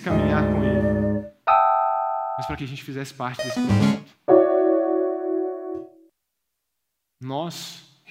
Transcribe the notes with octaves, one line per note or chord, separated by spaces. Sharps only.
D2 G#2 D5 D#5
E5 F#5 G5 A5 D#6 E6
D#5
B3
G#2 G3
D3 G#3 C#4
E4 F#4 C#5 D5